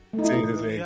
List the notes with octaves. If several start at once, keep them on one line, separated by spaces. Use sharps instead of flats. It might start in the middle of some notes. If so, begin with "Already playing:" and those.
A3
D#4
E4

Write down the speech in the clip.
Sí, sí, sí.